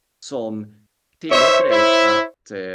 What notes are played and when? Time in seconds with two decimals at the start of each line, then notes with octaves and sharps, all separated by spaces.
1.31 D#4 C5 C#5 E5
1.71 E4 E5